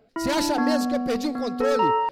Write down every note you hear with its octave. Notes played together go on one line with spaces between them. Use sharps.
E4
D4
B3
B3
A4
A#5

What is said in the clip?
Você acha mesmo que eu perdi o controle